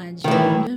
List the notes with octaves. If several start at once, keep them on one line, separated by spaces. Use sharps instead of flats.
A2 D#3 E3